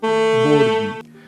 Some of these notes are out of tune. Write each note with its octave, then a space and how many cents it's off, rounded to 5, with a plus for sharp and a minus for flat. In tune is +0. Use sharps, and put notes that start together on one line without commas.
A3 +15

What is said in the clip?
بردی.